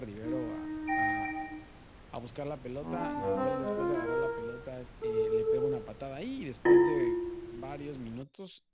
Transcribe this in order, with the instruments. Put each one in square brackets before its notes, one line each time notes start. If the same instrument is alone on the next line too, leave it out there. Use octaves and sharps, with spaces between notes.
[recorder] D#4
[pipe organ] G5 A#6
[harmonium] E2
D4
G2
C4
G#3
F4
E4
A#4
[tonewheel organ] A4
[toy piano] E4 F4